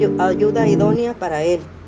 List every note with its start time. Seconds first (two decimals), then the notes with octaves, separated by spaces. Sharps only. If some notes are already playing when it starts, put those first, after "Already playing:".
Already playing: D3 G3 A#3
0.58 C#3 E3 A#3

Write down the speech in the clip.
ayuda idónea para él.